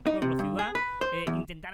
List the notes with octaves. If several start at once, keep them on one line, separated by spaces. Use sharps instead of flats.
D#4
C3
G2
G#4
B4
C5
E2